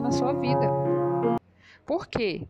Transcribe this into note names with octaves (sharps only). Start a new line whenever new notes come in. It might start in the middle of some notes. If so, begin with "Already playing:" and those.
Already playing: C#3 C#4
F3
C#3
F3
A#3